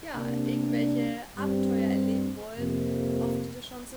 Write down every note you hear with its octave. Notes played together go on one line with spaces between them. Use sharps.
C3 A#3 D4
G2 G3 C4
F2 C3 A#3